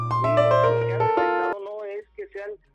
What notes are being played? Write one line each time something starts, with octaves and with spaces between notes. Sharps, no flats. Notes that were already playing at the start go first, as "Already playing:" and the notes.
Already playing: A#2 D6
C6
E5
D5
C5
A#4
A#4
A4
F4